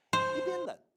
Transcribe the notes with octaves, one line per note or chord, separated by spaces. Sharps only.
C5